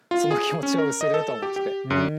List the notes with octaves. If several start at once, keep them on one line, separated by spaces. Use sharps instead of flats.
F4
G#4
C#4
A#4
D#5
A4
G4
G4
F#2